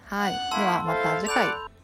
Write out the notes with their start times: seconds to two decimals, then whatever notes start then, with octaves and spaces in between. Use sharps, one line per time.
0.20 F#5 F#6
0.51 A3 A#3 E4 A5 C6 E6
0.86 E4 A4 C5 F5
1.27 D5 F#5 B5 D6 G6 F7